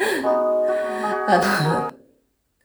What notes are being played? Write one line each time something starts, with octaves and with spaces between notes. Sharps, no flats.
G#3 B3 D#4 F#4
F#4
G#4
F#4
F#4 G#4
A#4
G#4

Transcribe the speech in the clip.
あの、